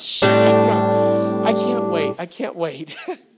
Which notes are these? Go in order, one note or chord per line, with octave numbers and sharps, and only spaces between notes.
A2 G3 C4 D4